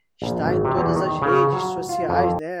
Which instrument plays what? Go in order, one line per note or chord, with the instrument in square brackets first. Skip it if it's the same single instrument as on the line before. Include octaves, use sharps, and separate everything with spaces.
[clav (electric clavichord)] A#1
G#1
C3
E2
D#3
C#3
F#3
F4
F2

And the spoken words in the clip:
está em todas as redes sociais, né?